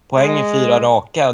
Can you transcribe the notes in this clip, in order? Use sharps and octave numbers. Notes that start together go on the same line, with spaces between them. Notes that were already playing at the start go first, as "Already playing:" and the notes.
G#3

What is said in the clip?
poäng i fyra raka,